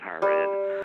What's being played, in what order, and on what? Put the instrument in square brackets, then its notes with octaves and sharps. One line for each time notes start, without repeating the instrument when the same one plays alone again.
[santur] G3